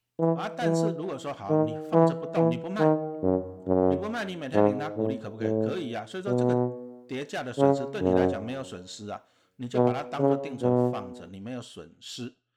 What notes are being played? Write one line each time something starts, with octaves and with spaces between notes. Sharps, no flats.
E3
E3
D#3
E3
E3
D#3
F#2
F#2
G#2
A2
A2
B2
C#3
F#2
B2
C#3
B2